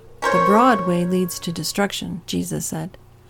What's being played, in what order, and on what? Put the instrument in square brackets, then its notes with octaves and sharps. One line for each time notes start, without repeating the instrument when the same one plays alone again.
[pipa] C#4 A#4 C5 C#5